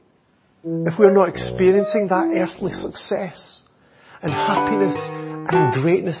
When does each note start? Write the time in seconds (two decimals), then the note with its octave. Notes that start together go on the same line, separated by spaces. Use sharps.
0.64 E3
0.99 C#5
1.34 B1
1.74 D#5
2.14 E4
2.57 F#1
4.28 D3 D4 G4
4.57 B4 F#5 B5
4.95 D#3
5.52 F#4 G4 A5